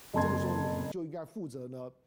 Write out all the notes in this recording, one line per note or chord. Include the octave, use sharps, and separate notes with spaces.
F#1 F2 A5 C6 G#6